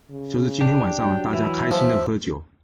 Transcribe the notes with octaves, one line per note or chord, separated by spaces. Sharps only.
C#3
D4 G4
F#3 G5
E3 E4
F3 E5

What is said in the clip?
就是今天晚上呢，大家开心的喝酒，